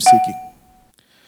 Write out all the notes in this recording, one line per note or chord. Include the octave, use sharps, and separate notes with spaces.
F#5